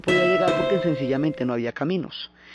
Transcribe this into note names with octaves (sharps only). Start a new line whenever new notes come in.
E5
C5